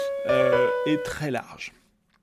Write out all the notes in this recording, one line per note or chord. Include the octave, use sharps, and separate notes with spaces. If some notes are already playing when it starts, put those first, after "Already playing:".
Already playing: C#5
D5
C#5
B4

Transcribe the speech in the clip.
et très large.